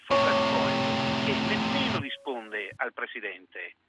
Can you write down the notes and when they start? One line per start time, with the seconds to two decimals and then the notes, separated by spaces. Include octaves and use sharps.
0.11 A2 C3 C#5 C#6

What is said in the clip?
focal point che nemmeno risponde al Presidente,